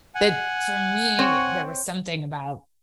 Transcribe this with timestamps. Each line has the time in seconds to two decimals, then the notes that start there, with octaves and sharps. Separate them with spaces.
0.15 F#5 G#5
1.19 C4 C#5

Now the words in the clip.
that for me, there was something about,